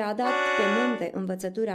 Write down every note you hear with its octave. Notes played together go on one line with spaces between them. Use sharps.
C#4 D4 F#4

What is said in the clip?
a dat pe munte învățătura